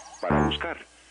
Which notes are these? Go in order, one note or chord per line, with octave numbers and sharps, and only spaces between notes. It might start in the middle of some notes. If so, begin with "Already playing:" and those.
D2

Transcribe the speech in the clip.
para buscar.